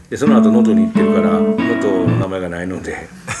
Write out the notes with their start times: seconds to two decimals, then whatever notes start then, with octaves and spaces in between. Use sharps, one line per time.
0.27 A3
0.95 G#3 A3 D4 A4
1.58 B3 C#4 E4 D#5
2.06 A#2 E3 D4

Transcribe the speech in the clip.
でその後能登に行ってるから能登の名前がないので